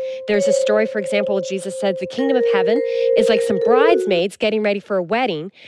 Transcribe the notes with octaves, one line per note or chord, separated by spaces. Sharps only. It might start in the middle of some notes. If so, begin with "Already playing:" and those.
Already playing: C5
C#5
C5
A#4
A#4
C5
A#4
A4
F#4